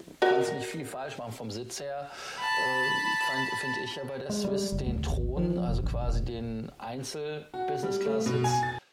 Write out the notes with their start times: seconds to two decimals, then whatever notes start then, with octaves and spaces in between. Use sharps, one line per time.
0.22 F#4 A#4 D#5
2.38 A5 B5
4.30 G#3
4.45 G3
4.72 F#1
4.87 D2
5.10 G#1
5.37 F3
5.68 F1
5.84 A1
6.02 E1
7.54 F#4
7.83 G3
8.05 A3
8.26 B2
8.44 G#5
8.63 A6